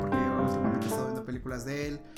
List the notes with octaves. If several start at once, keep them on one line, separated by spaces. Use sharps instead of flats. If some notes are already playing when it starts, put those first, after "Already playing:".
Already playing: G2
C4
G2
A2
A3